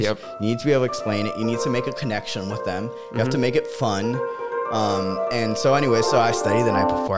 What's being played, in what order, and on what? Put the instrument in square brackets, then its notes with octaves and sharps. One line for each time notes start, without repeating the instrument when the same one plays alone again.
[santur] E5
D5
E5
D5
A#4
C5
C5
A#4
A#4
C5
A#4
C5
D5
E5
D5
E5
E5
D5
D5
C5 D5
A#4
A4
F4
G4
F4
D4
C4
D4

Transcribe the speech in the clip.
Yep. You need to be able to explain it. You need to make a connection with them. You have to Mm-hmm. make it fun. Um, and so anyway, so I studied the night before.